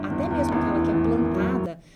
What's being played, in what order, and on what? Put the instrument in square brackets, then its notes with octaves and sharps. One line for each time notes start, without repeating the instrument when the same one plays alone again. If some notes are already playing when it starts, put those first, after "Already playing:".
Already playing: [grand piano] G1 D4
E2
E2
A1
E3
E2
F#1
F#3